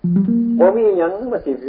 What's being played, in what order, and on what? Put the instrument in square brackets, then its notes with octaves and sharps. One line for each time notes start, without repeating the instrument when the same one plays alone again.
[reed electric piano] F3
G3
A#3